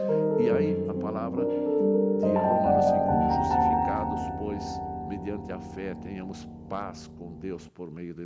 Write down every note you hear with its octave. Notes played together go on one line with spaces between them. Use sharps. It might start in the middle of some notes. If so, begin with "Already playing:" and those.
Already playing: G3 C5 D#5
D#3 A#4
A4
F#2
C4
D4 A#4
A4
G3
A#4
F#2 C5 D#5
A5
D#5 G5
F#1 D5 F#5
D#5 G5
D#2 F#5 A5
G5 A#5
C4 F#5 A5
G5 A#5